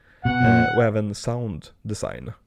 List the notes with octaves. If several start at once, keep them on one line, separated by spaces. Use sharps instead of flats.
B2 F#5
A#2